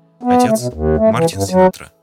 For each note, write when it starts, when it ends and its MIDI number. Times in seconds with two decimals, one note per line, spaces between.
0.23 0.45 59
0.46 0.54 57
0.58 0.67 47
0.73 0.96 39
0.97 1.10 57
1.14 1.26 52
1.34 1.43 43
1.50 1.67 54